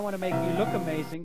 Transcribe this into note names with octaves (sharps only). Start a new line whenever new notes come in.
F5
C2 C3 E3 E5
F#5
C2 C3 E3 F5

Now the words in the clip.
want to make you look amazing